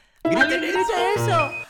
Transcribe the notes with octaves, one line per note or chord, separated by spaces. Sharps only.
E4
G6
A#5
A#4
A#2
D#7